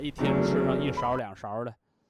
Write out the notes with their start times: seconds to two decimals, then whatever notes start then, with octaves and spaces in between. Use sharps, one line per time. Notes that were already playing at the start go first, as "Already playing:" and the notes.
0.18 F1 E2 C#3 F#3 A3
0.97 B5